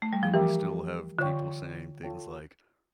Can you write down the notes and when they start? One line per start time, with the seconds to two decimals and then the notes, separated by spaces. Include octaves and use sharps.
0.02 A3
0.13 G3
0.23 F3
0.34 E3 G4 A#4 E5
1.18 D3 F4 C#5 G5
2.03 F4 A4 C#5 G5